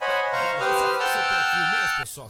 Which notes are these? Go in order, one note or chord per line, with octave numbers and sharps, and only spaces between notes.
C5 C#5 D#5 F#5 G#5 B5
C5 F5 A#5 C#6
G4 B4 C5 D#6 F6
F#5 G5 A5 E6 F6 G6